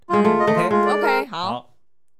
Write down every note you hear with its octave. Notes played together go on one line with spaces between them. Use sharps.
G#3 F4
A3 F4
D#5
A3
F4
G#3 F4
D5
A#4